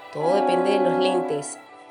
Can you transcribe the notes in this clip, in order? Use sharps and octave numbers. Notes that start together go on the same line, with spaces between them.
C4 D4 F#4 C#5 F5 G#5